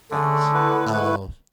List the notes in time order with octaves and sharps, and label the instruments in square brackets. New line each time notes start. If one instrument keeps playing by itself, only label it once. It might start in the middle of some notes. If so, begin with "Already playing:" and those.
[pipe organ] D3 [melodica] A3 C#4 G#4
[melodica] A3 E4 B4 F#5
A3 E4 B4 F#5